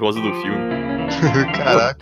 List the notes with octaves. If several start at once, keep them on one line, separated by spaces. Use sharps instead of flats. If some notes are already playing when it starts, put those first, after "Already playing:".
F3 G4
A#3
C#3 E4
C#4
E3
D4
D3 F4
G4
F5
G3 E5
F5